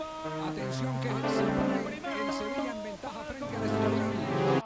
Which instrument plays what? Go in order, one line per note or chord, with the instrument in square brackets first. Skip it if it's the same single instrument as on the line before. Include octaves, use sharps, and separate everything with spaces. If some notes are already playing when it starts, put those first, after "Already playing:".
[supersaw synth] D#3
C3
C#3 G3 A3 C4 D4
C#4 C6
G#2 C3 A3
C#3 E3 F#3 C4 G4 G#4